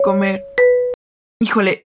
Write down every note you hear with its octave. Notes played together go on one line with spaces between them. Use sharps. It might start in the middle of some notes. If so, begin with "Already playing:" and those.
Already playing: C#5
B4